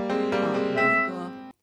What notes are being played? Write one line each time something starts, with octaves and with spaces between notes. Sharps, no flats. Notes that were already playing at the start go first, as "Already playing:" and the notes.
Already playing: G3 A#3
G#3 C4
G3 A#3
G#3 C4
G#3 C4 E5